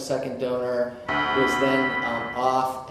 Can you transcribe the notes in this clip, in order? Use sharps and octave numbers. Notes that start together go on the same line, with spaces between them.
D2 B5